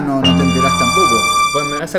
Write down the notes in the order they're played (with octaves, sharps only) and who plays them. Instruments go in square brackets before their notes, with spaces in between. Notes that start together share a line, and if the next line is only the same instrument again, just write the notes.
[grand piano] F2 F7 [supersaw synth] D6